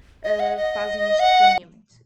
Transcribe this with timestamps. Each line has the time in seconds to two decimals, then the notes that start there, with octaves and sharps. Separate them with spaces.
0.24 D#5
0.40 F#5
0.57 D#5
1.19 F#5